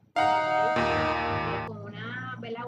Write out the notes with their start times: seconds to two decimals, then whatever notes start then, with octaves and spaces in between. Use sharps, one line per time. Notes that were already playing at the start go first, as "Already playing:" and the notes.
0.16 D#4 F5 F#5 A#5
0.76 D#2 A#2